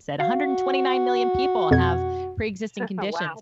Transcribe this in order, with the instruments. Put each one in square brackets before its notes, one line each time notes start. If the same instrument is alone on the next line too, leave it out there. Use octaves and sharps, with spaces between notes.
[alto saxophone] F#4 [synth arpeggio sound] F5
[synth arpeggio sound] F2 B2 G#6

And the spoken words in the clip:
said 129 million people have pre-existing conditions wow.